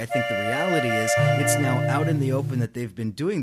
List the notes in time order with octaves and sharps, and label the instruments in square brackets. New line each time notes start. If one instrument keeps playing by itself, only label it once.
[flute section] D5 F5
[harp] A#2 D3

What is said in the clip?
I think the reality is it's now out in the open that they've been doing